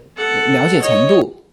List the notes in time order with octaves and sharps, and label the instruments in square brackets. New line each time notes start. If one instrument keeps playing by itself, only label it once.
[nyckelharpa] A4 F#5
C#5 D#5